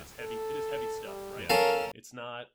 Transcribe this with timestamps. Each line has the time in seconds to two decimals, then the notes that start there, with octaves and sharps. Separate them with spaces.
0.20 A4
1.07 G3
1.50 C#4 A4 A#4 F5